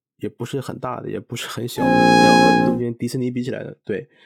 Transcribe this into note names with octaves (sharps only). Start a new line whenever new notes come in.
A#1 C4 G#5